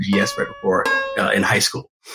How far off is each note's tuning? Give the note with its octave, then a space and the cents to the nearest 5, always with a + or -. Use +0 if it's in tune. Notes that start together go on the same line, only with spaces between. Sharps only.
C#5 +35
C#5 -40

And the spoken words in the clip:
GS right before uh, in high school.